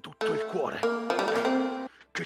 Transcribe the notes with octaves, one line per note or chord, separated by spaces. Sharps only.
A3
A#3
F3
G3
A3
A#3
C4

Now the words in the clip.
tutto il cuore che